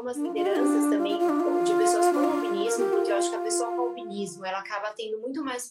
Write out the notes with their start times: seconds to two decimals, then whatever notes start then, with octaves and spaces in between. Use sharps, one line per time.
0.15 D4
0.25 F4
0.36 F4
0.46 G4
0.57 D4
0.98 F4
1.09 F4
1.20 F4
1.29 D4
1.40 F4
2.13 D4
2.24 F4
2.65 A#4
2.79 G4
2.93 F4
3.07 F4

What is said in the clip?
umas lideranças também de pessoas com albinismo, porque eu acho que a pessoa com albinismo ela acaba tendo muito mais